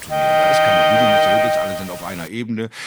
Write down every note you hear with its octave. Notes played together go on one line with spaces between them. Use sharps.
D#5 G5